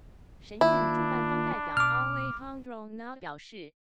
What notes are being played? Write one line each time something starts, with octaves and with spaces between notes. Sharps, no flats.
D#3 A#3 D4 E4 F4
B2 D6 F6